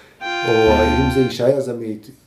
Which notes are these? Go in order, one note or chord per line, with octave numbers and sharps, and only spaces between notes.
F4 G5
D2 B3 A5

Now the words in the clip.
או אם זה אישה יזמית